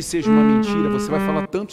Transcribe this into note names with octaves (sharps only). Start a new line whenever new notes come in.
A3
G#3
G3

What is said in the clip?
seja uma mentira, você vai falar tanto